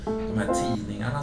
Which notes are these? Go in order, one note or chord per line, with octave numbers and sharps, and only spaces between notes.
A3
C4 F4 C5 F5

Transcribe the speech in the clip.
De här tidningarna